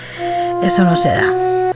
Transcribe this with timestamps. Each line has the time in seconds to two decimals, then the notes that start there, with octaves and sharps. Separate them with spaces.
0.19 F4
1.17 F#4